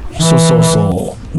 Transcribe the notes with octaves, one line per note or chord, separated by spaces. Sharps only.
E3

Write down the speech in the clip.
そうそうそう。